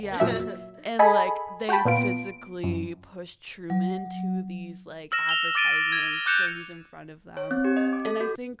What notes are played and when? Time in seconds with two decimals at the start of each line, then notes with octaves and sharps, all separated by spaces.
0.20 A#2 F#3 E5
0.99 G#4 A4 D#5 G#5 B5
1.69 F#4 G5 A5 B5
1.85 A#2 B3 F4 D7
2.64 F#2
3.70 F#3
5.12 E6 F6 A#6 E7
5.29 F7 G7
5.55 D6 E6 A6 D7 D#7 G7
5.92 G#6
6.26 D6 F#6 G6 C#7 E7 F7
7.37 C#5
7.51 C4
7.65 G4
7.77 D#5
7.93 D6
8.05 A4
8.21 F#4